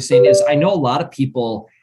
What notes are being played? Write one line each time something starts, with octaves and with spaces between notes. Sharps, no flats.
B4
G4
D5